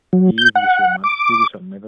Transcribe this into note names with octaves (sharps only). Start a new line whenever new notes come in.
F#3
G6
F#5
D6